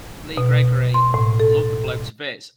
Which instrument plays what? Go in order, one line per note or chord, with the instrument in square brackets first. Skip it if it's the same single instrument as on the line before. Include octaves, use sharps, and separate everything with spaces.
[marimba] B2
C6
A2
A4